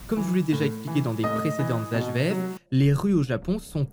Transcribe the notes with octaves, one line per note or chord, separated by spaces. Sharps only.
E3
A2
E3
A2 D#5
E3
B2
F#3